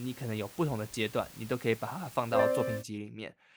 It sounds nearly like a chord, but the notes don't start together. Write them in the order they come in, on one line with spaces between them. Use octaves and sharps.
C4 C5 D5